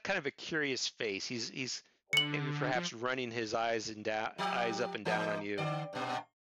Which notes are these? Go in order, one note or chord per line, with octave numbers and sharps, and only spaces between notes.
D3 C#7 F#7
F3
F3 G4
E3 A#3 D#4
D3 D5
G2 A#2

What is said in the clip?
kind of a curious face. He's he's maybe perhaps running his eyes and down, eyes up and down on you,